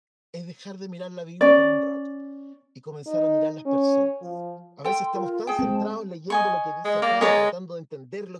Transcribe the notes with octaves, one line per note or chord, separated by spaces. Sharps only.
C#4 D5
D#4
C#4
F3
A4 G5 C6
F4 A#4
G#4 G5 A5
G#3 C4
D#5 G#5 C#6
G#3
A#3 D5
G#3 A#4 C#5 A5